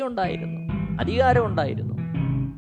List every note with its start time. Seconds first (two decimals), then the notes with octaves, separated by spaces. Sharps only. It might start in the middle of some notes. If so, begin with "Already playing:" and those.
0.24 E3
0.69 G#1 E3 G3
1.01 F2
1.30 G#2 B2 D#3 F3
1.98 E3
2.14 G#1 C3 D#3 C#4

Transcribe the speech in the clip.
ഉണ്ടായിരുന്നു അധികാരമുണ്ടായിരുന്നു.